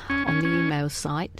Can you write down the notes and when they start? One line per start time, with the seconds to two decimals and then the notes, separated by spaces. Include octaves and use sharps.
0.10 C#4
0.28 C#4
0.45 C#4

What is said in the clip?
on the email site.